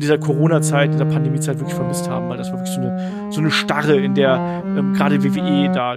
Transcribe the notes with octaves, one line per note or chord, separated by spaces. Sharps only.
D#3
F3
F#3
G#3
G3
F3
G3
F#3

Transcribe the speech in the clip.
dieser Corona-Zeit, in der Pandemie-Zeit wirklich vermisst haben, weil das war wirklich so eine so eine Starre, in der ähm, gerade WWE da